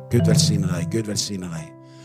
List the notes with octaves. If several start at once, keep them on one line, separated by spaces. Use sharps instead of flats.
G2
E3
D3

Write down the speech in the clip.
Gud velsigne deg. Gud velsigne deg.